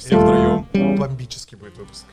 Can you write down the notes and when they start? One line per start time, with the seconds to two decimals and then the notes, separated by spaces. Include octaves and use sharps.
0.12 E1 D#2 G3 A3 F4 A4
0.74 E2 C#3 G3